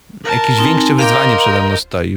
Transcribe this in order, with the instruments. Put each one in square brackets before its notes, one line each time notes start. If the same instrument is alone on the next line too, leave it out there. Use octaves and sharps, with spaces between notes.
[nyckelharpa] A#4 A5
[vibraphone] C4 D#4 G#5
[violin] A#4 D#5 [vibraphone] F5 C6 D6 [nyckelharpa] G5
[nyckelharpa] G5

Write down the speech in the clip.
jakieś większe wyzwanie przede mną stoi.